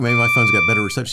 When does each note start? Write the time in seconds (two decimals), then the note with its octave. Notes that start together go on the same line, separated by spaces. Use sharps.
0.09 D6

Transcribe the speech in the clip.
Maybe my phone's got better reception.